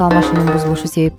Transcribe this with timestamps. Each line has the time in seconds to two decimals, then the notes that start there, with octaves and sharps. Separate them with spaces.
0.11 F3 D#4
0.23 C#3
0.36 D#3
0.47 D#3